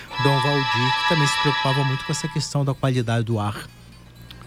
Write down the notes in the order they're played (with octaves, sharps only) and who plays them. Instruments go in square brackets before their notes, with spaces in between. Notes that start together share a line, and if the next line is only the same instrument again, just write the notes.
[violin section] A5 B5 D6 E6 G#6 A#6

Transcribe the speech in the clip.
Dom Valdir, que também se preocupava muito com essa questão da qualidade do ar.